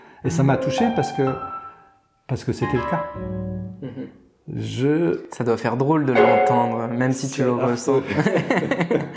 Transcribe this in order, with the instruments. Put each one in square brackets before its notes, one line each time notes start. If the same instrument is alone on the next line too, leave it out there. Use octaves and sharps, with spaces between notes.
[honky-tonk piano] E3
C4
G5
E6
[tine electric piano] D2 D4 G#5 C6 A#6
D5 B5 C6 E6 G#6
C2 G#2 F#3
[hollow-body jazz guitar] G#4 C5 C#5 F#5